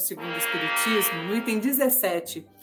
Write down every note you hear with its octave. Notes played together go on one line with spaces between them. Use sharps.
F2 C#3 A#3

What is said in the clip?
segundo o Espiritismo, no item 17,